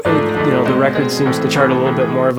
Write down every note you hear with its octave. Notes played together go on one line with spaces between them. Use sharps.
G#2 F3 A3 D4 D5
G#2 F3 A3 D4
B2 G#3 C4 C5
B2 G#3 C4 G#4
A2 E3 A3 C4
A2 E3 A3 C4 B4
A4
A2 E3 A3 G#4
G#4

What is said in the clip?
it, you know, the record seems to chart a little bit more of